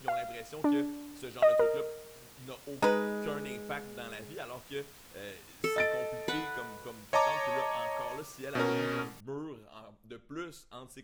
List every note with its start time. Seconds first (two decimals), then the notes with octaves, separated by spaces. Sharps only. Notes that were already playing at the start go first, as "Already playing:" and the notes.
0.08 F5
0.64 D4
1.42 D#5
1.59 A#4
2.82 G#3 D#4 B4
5.64 A4
5.76 D#5 A6 D7
6.28 B4 F#5
7.13 C#5 D#5 A5 A#5 D6
8.55 B2 C#4 A#4